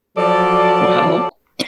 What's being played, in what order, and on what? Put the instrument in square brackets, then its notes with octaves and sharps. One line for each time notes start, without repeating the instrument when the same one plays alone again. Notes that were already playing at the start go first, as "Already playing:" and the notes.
[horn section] F3 F#3 A4 D5